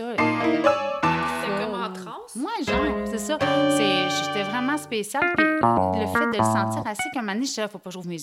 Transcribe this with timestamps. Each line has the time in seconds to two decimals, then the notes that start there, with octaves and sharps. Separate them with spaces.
0.18 A#2 D#4 A5 D6 C7
0.40 A#3 D#4 E4
0.64 C#5 D5 G#5 E6
1.03 E2 E3 A5 D6
2.67 G#3 E4 F4 C5
3.41 F#2 D3 G3 C#5 D5 G5
5.22 F4
5.38 D#4
5.63 A#2
5.77 F#2
6.15 A#3
6.39 A2
6.99 F#5